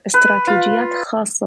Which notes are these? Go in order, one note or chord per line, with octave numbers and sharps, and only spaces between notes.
B4
F4